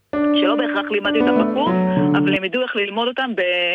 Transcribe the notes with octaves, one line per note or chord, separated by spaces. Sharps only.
D4
D4
B3
A3
F#3
D3